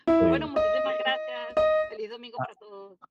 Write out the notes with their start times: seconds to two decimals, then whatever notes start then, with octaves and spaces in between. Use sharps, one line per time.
0.07 E4
0.56 D#5
1.57 D#5